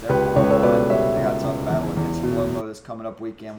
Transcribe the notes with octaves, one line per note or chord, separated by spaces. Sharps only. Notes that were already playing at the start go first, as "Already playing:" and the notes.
C#2 G4 B4
C#2 C#5
B4
A4 C#5
B2 B4 D5
G3 C#5 E5
C#2
C#2
E2
E2
B2